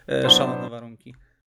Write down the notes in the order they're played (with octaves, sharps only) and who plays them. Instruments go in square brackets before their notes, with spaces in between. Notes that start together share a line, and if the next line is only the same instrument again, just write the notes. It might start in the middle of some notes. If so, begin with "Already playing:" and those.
[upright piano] A2 F#3 B3 D4 C5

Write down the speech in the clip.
szalone warunki?